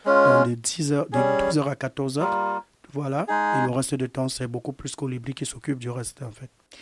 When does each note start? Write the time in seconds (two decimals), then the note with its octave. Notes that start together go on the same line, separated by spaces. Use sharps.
0.05 G#3 C#4 F4
1.12 G3 C#4 G#4
2.20 G3 A#3 F4
3.28 G#3 D#4 G#4